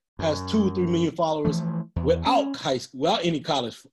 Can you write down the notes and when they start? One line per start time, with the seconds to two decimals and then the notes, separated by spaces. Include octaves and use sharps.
0.19 F#2
1.45 E3 F3 A3
1.96 E2
2.26 C#4